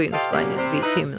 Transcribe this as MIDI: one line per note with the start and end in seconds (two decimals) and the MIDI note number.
0.13 0.29 65
0.13 0.29 67
0.13 0.29 69
0.13 0.29 72
0.13 0.29 75
0.13 0.29 77
0.32 0.53 47
0.32 0.53 54
0.32 0.53 55
0.32 0.53 58
0.32 0.53 61
0.32 0.53 67
0.56 0.80 48
0.56 0.80 55
0.56 0.80 60
0.82 0.96 63
0.82 0.96 64
0.82 0.96 71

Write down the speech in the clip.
i Spanien vi teamen